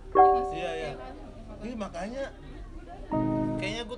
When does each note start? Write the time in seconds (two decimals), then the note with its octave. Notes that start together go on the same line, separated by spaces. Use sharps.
0.15 G4 D5 F#5
3.12 G#1 B2 D#4 D#5 A#5